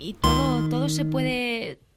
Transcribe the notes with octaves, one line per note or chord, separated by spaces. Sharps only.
C#2 D#3 C6